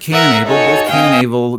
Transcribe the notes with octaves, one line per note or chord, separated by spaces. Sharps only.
A#4 E5 F#5 A#5
D#4 F#4 A4 C#5 G#5
C4 D#5 F5 G5 G#5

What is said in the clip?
Cain and Abel, both Cain and Abel